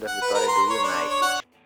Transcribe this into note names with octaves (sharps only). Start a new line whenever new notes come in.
F#5
B4
A#4
C6
C#5
D4
C#5
F#5